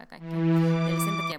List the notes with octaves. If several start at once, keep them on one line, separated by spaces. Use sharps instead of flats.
E3
D6